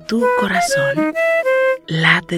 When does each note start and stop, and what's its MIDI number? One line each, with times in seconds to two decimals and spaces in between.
0.20 0.44 71
0.54 0.65 77
0.70 0.95 73
0.96 1.10 63
1.14 1.43 76
1.44 1.71 72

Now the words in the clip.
tu corazón late